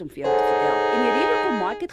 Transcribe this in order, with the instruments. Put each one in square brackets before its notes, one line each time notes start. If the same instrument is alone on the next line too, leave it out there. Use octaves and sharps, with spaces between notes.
[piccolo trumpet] D#4 [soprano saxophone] G#4 [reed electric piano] A4 C5 [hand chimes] C#5 F#5 G#5